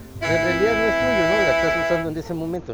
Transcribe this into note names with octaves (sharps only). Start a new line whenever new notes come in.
E3 E4